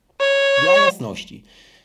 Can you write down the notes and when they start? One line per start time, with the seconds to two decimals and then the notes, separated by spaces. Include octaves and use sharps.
0.20 C#5